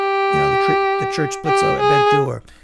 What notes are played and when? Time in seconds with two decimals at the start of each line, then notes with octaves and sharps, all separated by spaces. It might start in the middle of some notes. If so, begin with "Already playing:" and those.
Already playing: G4
1.46 G4
1.80 G#4